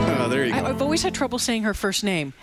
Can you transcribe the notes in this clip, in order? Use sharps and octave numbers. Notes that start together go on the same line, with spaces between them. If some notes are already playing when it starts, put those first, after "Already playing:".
Already playing: A2 E3 G#3 B3 E4
F2 C3 F3 A3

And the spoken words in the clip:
Oh, there you go. I, I've always had trouble saying her first name.